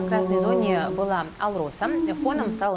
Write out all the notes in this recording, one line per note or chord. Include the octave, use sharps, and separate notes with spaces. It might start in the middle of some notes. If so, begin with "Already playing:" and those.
Already playing: F#3
E4
D#4
C#4
A3